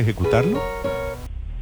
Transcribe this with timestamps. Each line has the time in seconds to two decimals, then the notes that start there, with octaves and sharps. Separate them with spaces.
0.24 B2 G#4 B4
0.54 F#3 A#4 C#5
0.84 B2 A#4 C#5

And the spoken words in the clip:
ejecutarlo?